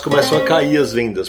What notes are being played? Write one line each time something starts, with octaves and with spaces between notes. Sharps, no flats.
C#4
C4
C#4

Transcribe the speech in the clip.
começam a cair as vendas.